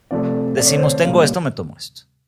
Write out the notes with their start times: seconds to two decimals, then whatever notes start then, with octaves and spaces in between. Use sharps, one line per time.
0.11 C3 F3 A3 D5
0.58 D5
0.67 C#5
0.77 C5
0.87 C#5
1.05 A#2 G3 A#3 C#4 F5